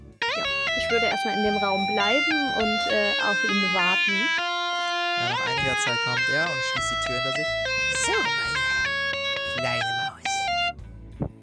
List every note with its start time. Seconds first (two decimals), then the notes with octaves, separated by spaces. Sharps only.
0.22 A#4
0.34 E5
0.45 C#5
0.67 E5
0.89 F5
1.12 G5
2.00 F5
2.31 G5
2.61 F5
2.89 C#5
3.19 C5
3.49 G#4
3.79 F4
4.08 E4
4.38 F4
5.35 C5
5.47 A#4
5.58 G#4
5.87 A#4
6.17 C5
6.47 C5
6.76 E5
7.07 E5
7.36 E5
7.65 C5
7.95 C5
8.04 A#4
8.13 C5
8.25 A#4
8.55 C5
8.85 C#5
9.14 C#5
9.37 C#5
9.59 E5
9.81 G5
10.26 G5
10.48 F5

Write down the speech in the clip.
ja, ich würde erstmal in dem Raum bleiben und äh, auf ihn warten. Ja, nach einiger Zeit kommt er und schließt die Tür hinter sich. So, meine kleine Maus.